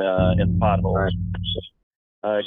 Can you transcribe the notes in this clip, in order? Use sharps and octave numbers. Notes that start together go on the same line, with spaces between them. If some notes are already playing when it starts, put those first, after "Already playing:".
F1 A#1 G2 F3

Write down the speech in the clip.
uh, and potholes. Right. Uh,